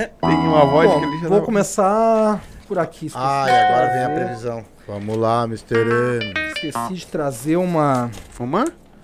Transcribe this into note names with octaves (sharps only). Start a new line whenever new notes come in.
E2 C#4 B5
F#4 C5
A#3
A3
D5
D#4
D5
A#2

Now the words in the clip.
Tem uma vodka Bom, ali já vou dá- começar por aqui. Ah, e agora vem a trazer- previsão. Vamos lá, Mr. M. Esqueci de trazer uma, Fumar?